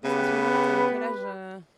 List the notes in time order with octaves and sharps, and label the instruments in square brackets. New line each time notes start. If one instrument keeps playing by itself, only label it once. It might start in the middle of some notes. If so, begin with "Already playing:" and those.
[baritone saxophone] C#3 [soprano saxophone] B3 [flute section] G4 B4